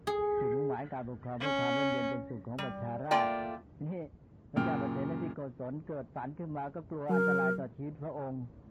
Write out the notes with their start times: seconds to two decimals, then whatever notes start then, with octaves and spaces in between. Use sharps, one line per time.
0.07 G#4
1.40 C#4
2.58 G3
3.11 A3 A#3 F4 D5 G5
4.56 F#2 A#2 C#3 G5 F6
7.09 F#3 A#4